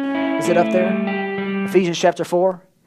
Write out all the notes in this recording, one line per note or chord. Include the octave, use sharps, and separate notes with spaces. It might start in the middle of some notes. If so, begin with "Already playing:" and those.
Already playing: C#4
E4
A3
G3
G4
G3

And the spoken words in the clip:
Is it up there? Ephesians chapter 4?